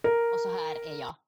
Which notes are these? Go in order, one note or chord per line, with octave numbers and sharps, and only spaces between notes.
A#4